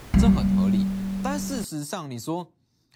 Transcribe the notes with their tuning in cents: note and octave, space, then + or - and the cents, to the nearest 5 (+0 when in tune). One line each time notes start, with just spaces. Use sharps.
G3 -30 A#3 +0